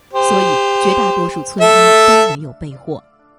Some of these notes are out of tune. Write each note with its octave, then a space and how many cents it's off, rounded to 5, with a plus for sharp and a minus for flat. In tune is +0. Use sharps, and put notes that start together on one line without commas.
G4 +30 C5 -10
A4 +0 E5 +0